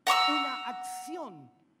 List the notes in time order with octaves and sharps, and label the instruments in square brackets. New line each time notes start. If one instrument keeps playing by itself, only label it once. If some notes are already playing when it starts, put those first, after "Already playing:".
[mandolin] F#5 A#5 C#6 E6